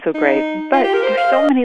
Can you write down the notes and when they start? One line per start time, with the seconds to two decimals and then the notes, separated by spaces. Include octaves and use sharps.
0.15 D#4
0.73 F4
0.84 G4
0.94 A#4
1.03 C5
1.17 F5
1.33 D#5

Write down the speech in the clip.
so great. But there's so many